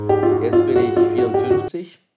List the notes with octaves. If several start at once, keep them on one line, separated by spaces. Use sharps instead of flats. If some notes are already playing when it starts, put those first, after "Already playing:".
Already playing: G#2
G4
F4
F#4
F4
F#4
F4
F#4
G4
F#4